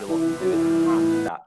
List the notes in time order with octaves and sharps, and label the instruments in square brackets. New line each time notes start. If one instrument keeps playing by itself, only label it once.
[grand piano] C3 [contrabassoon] E3
[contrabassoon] E3 [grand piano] B3
[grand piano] C3 [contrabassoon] F#3
[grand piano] F#2 [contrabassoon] E3
[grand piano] G3
D#4
A2
B3